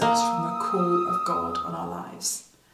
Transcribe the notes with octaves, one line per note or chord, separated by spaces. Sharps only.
A#3 D#6 E6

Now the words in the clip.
us from the call of God on our lives.